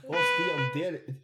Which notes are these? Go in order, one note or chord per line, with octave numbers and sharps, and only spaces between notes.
B4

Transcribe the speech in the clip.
og Stian del,